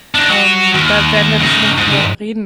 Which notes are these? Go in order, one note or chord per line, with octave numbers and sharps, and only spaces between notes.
D4 D#4
F#3 F#4
D#2
C#3 D#4
G#2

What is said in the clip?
ähm, da werden wir bestimmt noch drüber mhm. reden.